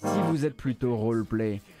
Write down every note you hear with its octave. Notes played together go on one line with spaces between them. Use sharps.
G#2 D#3 G3 A#3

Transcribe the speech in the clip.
Si vous êtes plutôt roleplay,